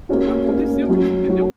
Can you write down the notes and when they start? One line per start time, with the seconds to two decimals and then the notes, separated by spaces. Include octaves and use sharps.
0.09 A#3 C#4 F#4
0.49 A#3 C#4 F#4
0.89 F#3 C#4 F#4
1.29 F#3 C#4 F#4